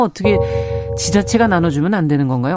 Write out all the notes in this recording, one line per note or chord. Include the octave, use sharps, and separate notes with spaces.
D#2 G#2 B2 A#4 C#5 G5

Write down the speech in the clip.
어떻게 지자체가 나눠주면 안 되는 건가요?